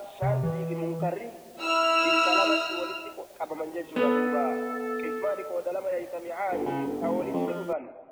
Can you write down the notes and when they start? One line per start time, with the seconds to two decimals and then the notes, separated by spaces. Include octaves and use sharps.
0.22 C3
0.43 E3
1.59 E4 E6 F6
3.96 B3 A4
6.51 G1
6.66 C#3
6.83 G1
7.01 F1
7.18 C#2
7.33 F2
7.47 F3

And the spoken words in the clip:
shaazii fi munkarri bikka lamatti walitti qabaman jechuudha duuba qismaani qooda lama yaytamicaanii ka walitti dhufan